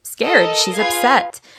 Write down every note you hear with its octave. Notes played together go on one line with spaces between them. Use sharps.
A4 A#4 D#5
F4 G#4 B4 F5 G#6 C7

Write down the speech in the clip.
scared, she's upset,